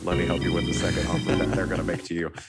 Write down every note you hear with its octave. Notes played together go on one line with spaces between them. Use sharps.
C#2 C3 F#3 A#3 F4 G#4
B2 F3 G3 A#3 D#4
G#1 A2 C#4 D4 F#4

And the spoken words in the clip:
Let me help you with the second offer that they're going to make to you.